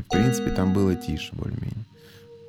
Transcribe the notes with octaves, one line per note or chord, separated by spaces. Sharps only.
G#3 B3 A#4 F#5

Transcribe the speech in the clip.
В принципе, там было тише более-менее.